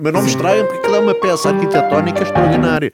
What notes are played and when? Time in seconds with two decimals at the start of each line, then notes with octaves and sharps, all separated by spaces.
0.15 C3
0.50 C5
0.84 A#4
1.22 C#6
1.44 G3
1.74 F5
1.92 G2
2.15 D5
2.35 D#2
2.54 B2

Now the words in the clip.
Mas não me Sim. estragam porque aquilo é uma peça arquitetónica extraordinária.